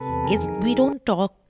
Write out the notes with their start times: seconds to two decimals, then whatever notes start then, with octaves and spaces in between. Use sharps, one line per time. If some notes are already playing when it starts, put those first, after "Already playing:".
Already playing: C3 A4 B4
0.09 E2
0.24 F2 G#4 A#4
0.40 D#3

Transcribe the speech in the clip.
is we don't talk.